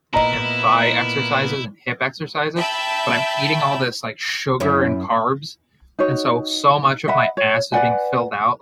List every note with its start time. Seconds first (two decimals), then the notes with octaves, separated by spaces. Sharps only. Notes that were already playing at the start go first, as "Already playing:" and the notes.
0.13 A#2 B3 E4 D#5 A#5
2.57 E5 G5 A5 B5 E6
4.60 F#2 C#4 E4
5.99 D#4 F#4 C#5
7.08 D#5 E5 F#5 B5
7.37 C#5
7.72 B4 D5 F#5 G#5